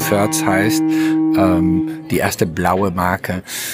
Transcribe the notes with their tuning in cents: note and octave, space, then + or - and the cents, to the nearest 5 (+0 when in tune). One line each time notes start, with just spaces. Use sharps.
D#3 +30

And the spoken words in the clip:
Thirds heißt, ähm, die erste blaue Marke.